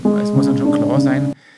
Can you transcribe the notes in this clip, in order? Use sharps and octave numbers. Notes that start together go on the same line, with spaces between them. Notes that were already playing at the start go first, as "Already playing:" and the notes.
G#3
C#3
D4
C#3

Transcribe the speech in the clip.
es muss dann schon klar sein,